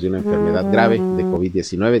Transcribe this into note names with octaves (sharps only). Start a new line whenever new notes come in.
A3
G#3
G3
F#3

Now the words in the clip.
de una enfermedad grave de COVID-19,